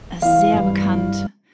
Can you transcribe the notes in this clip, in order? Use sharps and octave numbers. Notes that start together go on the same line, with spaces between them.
E3 F5
G2
E3